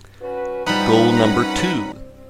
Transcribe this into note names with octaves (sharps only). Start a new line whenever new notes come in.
C#4 F#4 B4
C3 E3 F3 G3 D#4 B4 F#5 B5
F#2 C3 C#4 A#5